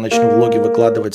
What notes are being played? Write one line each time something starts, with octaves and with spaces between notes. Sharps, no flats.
A#3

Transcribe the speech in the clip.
начну влоги выкладывать,